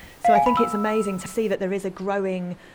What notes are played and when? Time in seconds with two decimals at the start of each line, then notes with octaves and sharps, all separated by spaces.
0.25 F5
0.35 G#5
0.46 B5
0.57 E6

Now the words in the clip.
So I think it's amazing to see that there is a growing